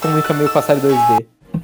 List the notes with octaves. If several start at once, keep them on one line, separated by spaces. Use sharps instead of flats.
D#4 F#4 A4 E6
F#6
E6
A3 C#4 G#4 E5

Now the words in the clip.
comunica meio com a série 2D.